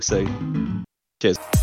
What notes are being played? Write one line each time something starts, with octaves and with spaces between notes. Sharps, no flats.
F#1 C2 A#2 C#3
G#2 B3
D#3 C4
D2 E3 A3 C#4
G#2 F#3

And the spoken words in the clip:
soon. Cheers.